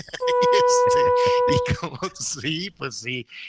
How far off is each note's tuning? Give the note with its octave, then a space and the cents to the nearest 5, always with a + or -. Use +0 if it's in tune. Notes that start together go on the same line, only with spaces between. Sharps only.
B4 -5